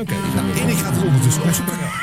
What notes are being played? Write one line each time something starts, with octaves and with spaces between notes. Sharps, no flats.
G3
C3
G3
E2
G3
E2
C3
D#3
G3
F3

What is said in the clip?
Oké, die gaan we Nou, even Erik gaat opzoeken. het ondertussen opzoeken.